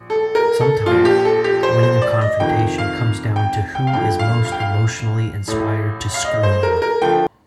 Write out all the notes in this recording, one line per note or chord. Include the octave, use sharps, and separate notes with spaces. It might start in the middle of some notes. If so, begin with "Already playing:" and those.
Already playing: A#1
A4
A#4
A4
A#1 A#2 F3 F4
G4
A4
G4
C5
C5
D5
D#5
F2 C3 D#3 G5
F5
G5
G5
F5
G1 F2 D3 G5
F5
F5
G5
F5
A1 A2 A3
F5
D#5
C5
A#4
A#4
D3 F3 A3 G5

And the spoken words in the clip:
Sometimes, winning a confrontation comes down to who is most emotionally inspired to scream.